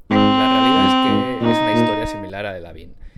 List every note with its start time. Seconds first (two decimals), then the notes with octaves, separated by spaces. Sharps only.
0.10 G#2 C4
0.76 G2
1.08 G#2
1.41 A#2 D#4
1.73 A#2